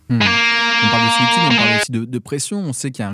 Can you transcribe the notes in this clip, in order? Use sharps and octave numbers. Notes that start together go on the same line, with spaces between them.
G#3
A#3
A#3
G#3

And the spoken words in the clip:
Hmm. On parle de solitude, on parle aussi de, pression, on sait qu'il y a un